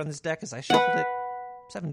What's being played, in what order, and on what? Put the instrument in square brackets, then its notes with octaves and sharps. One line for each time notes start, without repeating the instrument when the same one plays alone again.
[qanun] B4 F#5